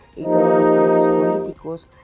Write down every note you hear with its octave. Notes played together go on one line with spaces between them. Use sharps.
F3 A#3 D#4 G4